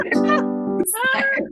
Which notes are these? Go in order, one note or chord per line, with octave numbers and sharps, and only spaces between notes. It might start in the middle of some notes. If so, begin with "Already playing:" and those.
G3 B3 D4
G3